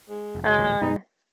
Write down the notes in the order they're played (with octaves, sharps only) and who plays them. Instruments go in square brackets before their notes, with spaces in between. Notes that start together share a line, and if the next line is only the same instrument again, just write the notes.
[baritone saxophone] G#3
[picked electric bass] F1
[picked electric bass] F#1 [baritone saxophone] F#3
[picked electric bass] A1 D2 A#2
[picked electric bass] F#2 B2 G#3 [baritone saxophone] B3 [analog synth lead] D#4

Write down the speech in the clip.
uh,